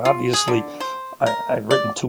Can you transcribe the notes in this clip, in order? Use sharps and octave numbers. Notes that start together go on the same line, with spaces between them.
F4
G#4
D3
C5
A#4
D5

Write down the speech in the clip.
Obviously, I, have written two